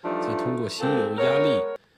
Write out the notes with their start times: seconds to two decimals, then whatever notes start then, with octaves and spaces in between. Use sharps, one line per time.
0.04 E3 F3 G3 A3 D4 D#4
0.79 A#2 G#3 A#3 C4 A4
1.18 G#3 B3 A#4 C#5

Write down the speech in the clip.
再通过新油压力